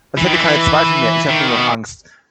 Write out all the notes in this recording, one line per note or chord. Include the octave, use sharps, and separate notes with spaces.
E3
D#3
E3
D#3
B2